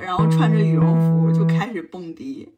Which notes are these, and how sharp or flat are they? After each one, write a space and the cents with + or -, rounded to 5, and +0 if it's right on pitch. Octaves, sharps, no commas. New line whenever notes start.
E3 -40
E3 -10